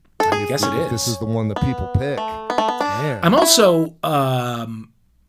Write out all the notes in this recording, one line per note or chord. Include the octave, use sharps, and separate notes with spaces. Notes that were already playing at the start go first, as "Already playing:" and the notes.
A4
G#4
C#4
B3
A3
B3
A3
B3
D4
F#4
E4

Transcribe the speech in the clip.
I guess we- it is. This is the one that people pick. Man, I'm also um